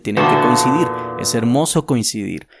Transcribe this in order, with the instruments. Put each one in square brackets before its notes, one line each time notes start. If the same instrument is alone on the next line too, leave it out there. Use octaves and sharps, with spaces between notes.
[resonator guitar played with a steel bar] E2 A#2 D3 B3 F#4 A5